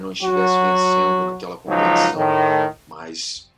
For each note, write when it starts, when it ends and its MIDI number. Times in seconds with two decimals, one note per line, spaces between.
0.22 1.37 54
0.22 1.37 66
1.67 2.08 37
1.67 2.08 53
1.67 2.08 54
1.67 2.08 63
2.15 2.64 45
2.15 2.64 51